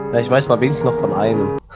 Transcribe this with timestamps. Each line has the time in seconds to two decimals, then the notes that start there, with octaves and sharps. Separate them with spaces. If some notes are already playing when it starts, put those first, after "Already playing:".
Already playing: C#3 G3 G#4
0.11 B3
0.28 G#2
0.46 D#3
0.63 A#3
0.81 E2 A#4
0.98 C#3
1.15 G#3
1.33 C#3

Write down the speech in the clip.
Ja, ich weiß mal wenigstens noch von einem.